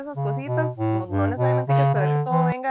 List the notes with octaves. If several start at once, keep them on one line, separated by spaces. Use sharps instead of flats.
C#3
B2
A2
G2
B2
C#3
C#3
D3
E3